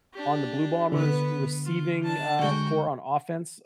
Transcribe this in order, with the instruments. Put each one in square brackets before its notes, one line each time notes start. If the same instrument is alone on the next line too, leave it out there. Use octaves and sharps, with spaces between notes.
[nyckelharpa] D4 G4
[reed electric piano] D3 [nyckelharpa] B3 B4
[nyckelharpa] F4
D4 A5
[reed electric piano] D3 G#3 [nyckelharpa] F#4 G5